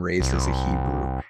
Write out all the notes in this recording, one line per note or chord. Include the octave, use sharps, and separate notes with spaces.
C2